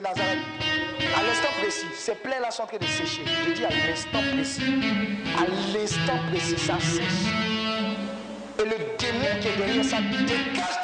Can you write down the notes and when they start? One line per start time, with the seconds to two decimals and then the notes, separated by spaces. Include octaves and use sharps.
0.18 D#4
0.61 D#4
1.00 D#4
1.06 E4
2.82 D#4
3.26 E4
3.71 D#4
4.15 C#4
4.59 C4
4.82 A3
5.26 E3
5.91 E3
6.36 E3
6.58 D#3
6.79 E3
7.01 F#3
7.25 A3
9.01 G#3
9.23 G#3
9.46 A3
9.67 C4
9.90 A3
10.12 C4
10.28 C4
10.33 C#4